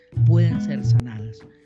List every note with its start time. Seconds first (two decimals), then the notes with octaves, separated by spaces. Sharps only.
0.16 A#2
0.51 G#3 B3
0.84 A#2